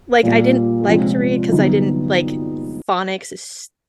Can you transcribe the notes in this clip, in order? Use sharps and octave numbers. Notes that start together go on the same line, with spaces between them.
A#2 G3 A#3
C3 F3 G#3 C#4
G2 D3 F#3 B3 D#4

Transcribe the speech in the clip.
Like I didn't like to read because I didn't like phonics is